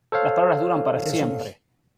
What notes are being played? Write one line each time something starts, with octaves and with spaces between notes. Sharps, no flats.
A4 C5 C#5 F5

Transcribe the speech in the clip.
Las palabras duran para siempre.